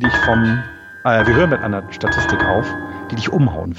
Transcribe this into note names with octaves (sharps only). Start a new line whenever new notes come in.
A6
G#6
G6
F#6
G6
G#6
G6
G#6
G#6
G6
G#6